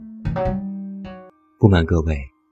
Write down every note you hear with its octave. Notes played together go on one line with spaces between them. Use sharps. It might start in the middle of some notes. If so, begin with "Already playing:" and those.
Already playing: A3
E3
F#3
G3
F#3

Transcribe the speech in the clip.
不瞒各位，